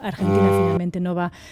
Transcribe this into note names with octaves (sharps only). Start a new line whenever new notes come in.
G2